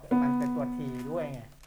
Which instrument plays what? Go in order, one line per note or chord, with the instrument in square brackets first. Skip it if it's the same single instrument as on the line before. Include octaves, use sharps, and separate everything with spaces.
[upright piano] B3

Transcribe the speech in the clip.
มันเป็นตัวทีด้วยไง